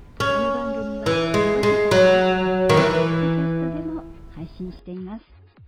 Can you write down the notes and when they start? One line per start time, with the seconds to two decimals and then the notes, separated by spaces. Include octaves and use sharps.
0.20 C#4
1.06 E3
1.34 G#3
1.63 G#3
1.91 F#3
2.69 D#3
2.77 E3